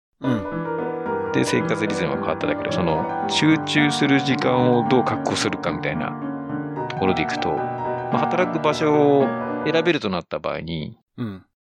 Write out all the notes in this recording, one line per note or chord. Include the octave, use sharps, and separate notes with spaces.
D4 B4
B4
E3
A#4
B3
B4
G2 A#4
A#4
D4
B4
E3
B3 D5
G2
D4
D5
E3 C#5
A#5
B3
F#5
G5
G2
A#5
D3 G5
A#3 F#5
C#4 F#5
D3
G5
A#5
D3
G5
A#3
G5
C#4
D3
D3
A#3
C#4
D3
B2 A#5
F#5
G5
A#3 E5
F#5
D4
G5
B2 G5
A#5
B2
G5
A#3 G5
F#5
D4 E5
B2
E5
D5
B2
A#3 C#5
B4
D4
B4